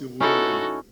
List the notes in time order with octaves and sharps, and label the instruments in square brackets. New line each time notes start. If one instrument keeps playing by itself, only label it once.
[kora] C#4 D#4 E4 [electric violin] F#4 A4